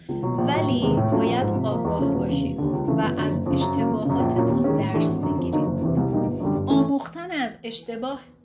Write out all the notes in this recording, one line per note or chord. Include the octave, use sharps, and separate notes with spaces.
C#2
B2 F#3
A#1
A2 F#3
E1
E2 C3 D#3 G#3
A2
F#3 A3 C#4 F4
A#1
G#2 F3
C3
F3 A#3
E2
C#3 F3 A3 C#4
E1
E2 C#3
F1
D#2 D3
C#2
C#3 E3 A3
G1
F#2 D3 F#3
F#1
F2 C#3
F#2
C#3 F#3 A#3
G1
F#2 C#3
A#1
A#2 F#3 A#3 C#4
D#2
D#3 G#3 C#4
A2
E3 A3 D4 G4
G#1
F#2 D3
F2
D3 F#3 A#3 D#4
F#1
E2 C3 E3
C2
B2 G3 A#3 D#4
G1
F#2 D3 G3
G2
E3 A3 C#4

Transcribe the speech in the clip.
ولی باید آگاه باشید و از اشتباهاتتون درس بگیرید. آموختن از اشتباه